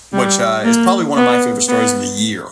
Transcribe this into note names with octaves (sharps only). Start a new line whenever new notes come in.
G3
A#3
B3
B3